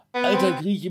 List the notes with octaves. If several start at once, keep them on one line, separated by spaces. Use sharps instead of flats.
B3
C4